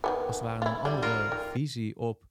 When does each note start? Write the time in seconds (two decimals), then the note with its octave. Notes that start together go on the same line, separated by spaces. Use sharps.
0.04 D#3 G#3 B3
0.62 E4 F4
0.85 D3 G3
1.02 F4 A#4
1.32 D#3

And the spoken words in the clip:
als het ware een andere visie op